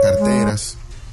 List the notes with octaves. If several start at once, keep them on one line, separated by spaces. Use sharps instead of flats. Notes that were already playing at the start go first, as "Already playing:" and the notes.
Already playing: C#5
G#3